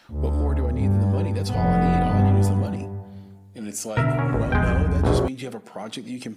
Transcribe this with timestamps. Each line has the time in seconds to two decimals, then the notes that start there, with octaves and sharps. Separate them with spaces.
0.11 D2
0.75 G2
1.49 F1 B3
2.10 G2
3.97 B2 D3 A#4 E5
4.19 C#4
4.33 G#1 C#2
4.52 E1 B1 F2 G#3 G5
5.04 A#1 E2 B2